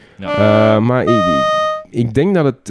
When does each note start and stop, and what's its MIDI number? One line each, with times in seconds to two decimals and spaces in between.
0.25 0.77 62
1.07 1.79 75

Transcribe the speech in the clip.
Ja. Eh, maar ik, ik, ik denk dat het...